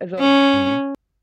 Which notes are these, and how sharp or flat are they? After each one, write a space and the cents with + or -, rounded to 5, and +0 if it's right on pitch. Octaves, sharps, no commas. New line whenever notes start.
C#4 -5